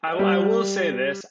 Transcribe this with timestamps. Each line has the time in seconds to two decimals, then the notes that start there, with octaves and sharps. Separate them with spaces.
0.19 G3